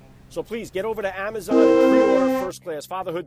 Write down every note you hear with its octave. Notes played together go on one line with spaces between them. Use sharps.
C4 E4 A#4 C5